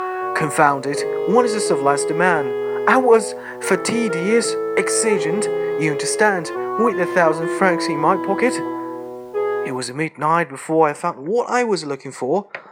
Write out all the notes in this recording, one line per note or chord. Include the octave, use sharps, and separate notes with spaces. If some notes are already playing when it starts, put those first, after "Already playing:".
Already playing: F#4
A#2
C3 D#3 G#4
A2 E3
B2
B2
A#4
C3 E3 A4
A4
A#4
A#4
A2 E3 A4
A4
C3 E3 G#4
A2 E3
F4
B2 F#4
E4
F4
A2 E3 F4
E4
F4
E4
B2
B2
B2 G#4